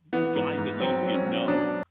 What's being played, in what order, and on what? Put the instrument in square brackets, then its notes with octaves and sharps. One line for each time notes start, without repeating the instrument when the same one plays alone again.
[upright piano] E3 B3
G#2
G#2
F#3 C4
F#3
C#4
B2
F#3 D4